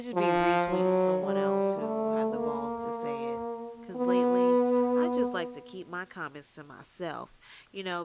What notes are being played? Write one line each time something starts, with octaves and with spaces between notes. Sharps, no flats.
F3
F#3
G3
A3
A#3
B3